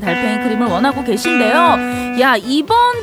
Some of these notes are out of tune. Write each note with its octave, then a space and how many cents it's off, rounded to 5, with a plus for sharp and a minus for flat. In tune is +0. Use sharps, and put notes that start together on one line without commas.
B3 +5
B3 -5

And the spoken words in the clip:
달팽이 크림을 원하고 계신데요. 야 이번